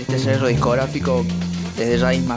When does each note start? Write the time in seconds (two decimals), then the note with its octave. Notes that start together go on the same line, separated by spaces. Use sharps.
0.09 C3
0.23 A2
0.39 C3
0.49 C3
0.54 D2 D3
1.00 F2 F3
1.92 F2 F3